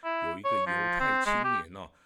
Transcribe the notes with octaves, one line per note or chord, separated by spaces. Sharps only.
E4
C#5
F3
C4
G#3
G4